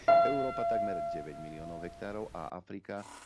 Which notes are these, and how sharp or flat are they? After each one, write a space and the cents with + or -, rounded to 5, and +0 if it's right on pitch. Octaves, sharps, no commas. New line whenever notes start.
F5 -45